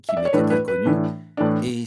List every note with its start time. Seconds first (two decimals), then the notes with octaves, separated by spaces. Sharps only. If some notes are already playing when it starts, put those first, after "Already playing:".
0.09 E5
0.17 D5
0.25 C#5
0.33 A2 E3 A3 D4 B4
0.50 B4
0.68 B4
0.85 A2 E3 A3 D4
1.37 A2 E3 A3 D4 D5